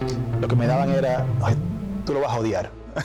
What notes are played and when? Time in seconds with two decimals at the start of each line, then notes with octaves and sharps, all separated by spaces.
0.01 C3
0.12 A#2
0.33 A#2
0.55 C3
0.65 D3
0.76 F3
0.83 G3
0.87 F3
0.97 D#3
1.18 C3
1.30 A2
1.40 G2
1.50 D3
1.60 F3
1.71 A3
1.81 G3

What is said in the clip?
Lo que me daban era, Ay, tú lo vas a odiar.